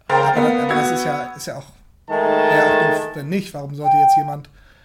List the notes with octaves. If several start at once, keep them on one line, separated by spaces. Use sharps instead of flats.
C#3 A#4 C5 G5 F6 A6
A#3 B3
B3 F#4 E6 G#6
D#3 G#3 A3 A5
G5